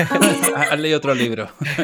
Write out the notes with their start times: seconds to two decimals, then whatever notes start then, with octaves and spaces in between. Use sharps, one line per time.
0.10 C#4 C#5
0.28 A#4 C#5
0.46 A#4 C5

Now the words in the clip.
Has leído otro libro.